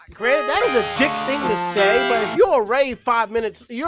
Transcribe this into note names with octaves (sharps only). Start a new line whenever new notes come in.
G#4 D#5
F5 G5
D3 A3 F5
F3 A5
E4 G4 F5
E3 A3